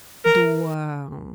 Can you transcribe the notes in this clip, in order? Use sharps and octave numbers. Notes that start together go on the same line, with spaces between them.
A#4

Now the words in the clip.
då,